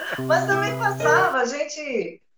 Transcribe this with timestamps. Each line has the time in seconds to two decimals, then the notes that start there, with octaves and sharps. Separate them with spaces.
0.18 C3
0.52 E4
0.67 B4
1.00 E2 A#4 D#5